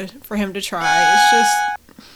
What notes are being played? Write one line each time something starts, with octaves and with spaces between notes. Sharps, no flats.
F#5 G#5